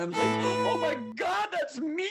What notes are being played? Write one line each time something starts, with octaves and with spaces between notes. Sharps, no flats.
A2 E3 A4
B4